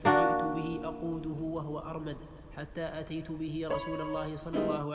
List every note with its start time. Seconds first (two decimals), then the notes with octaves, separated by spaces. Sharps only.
0.05 A#3 D4 F#4
3.70 C#5 B5
4.53 G3 G#3 B3 D#4 E4